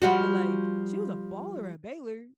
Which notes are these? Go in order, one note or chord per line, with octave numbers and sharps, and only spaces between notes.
F3 G3 F#4